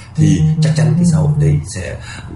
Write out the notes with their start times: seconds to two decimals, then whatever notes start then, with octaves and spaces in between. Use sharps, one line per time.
0.17 D#3
0.38 D#3
0.57 D#3
0.76 D#3
0.96 F3
1.10 D#3
1.23 D3
1.36 D3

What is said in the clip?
thì chắc chắn cái xã hội đấy sẽ